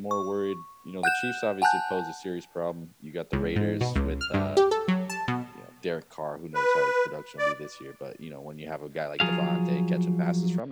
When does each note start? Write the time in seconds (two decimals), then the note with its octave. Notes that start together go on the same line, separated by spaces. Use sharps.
0.11 C#6
1.03 F#5 F#6 G6 E7
1.62 F#5 G#5 A5 F#6 G6
3.33 C#2
3.56 G#2
3.81 B2
3.95 C#2
4.21 F6
4.34 G2
4.57 G4
4.71 A4
4.88 F#3
5.10 A5
5.28 B2
6.54 B4
7.38 D5
9.20 F3 F#3 G#4 F5